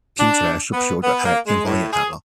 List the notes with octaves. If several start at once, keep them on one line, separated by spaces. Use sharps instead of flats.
D4
B3
B3
A#3
G#3
A2
G#4